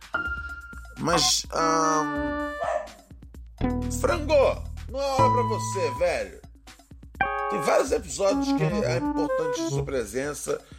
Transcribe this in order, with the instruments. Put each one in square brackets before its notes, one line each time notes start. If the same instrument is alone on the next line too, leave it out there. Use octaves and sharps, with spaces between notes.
[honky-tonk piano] F6
F#5 C6
[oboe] B3 [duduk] D4
[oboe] D5
[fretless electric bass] D#1 B3
[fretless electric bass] A2 [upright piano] B5
[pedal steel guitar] G#4 C#5 G5
[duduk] C#4
C#4
D#3
G#3
B2
D4
D4
C5
B4
E4
C#3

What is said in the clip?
Mas, um, frango, não é hora pra você, velho. Tem vários episódios que é importante sua presença.